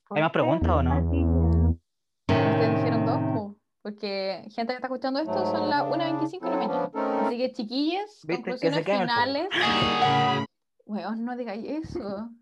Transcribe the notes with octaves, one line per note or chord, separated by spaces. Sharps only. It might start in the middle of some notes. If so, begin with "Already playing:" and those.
E2
A2 C3 D#3 C#4
G#2 F#3 A3
C#3 D4
F#3 C4 E4 A4
F3 B3 C#4 D4
A3 C4 C#4 D#4 A4 A#4
D3 G3 A#3 D#4 F#4 G#4
A2 C#3 A#4 F#5 B5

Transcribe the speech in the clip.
por ¿Hay más preguntas o no? Ustedes dijeron dos, pues, porque gente que está escuchando esto son las 1.25 de la mañana. Así que, chiquillas, que conclusiones finales. Weón, no digáis eso.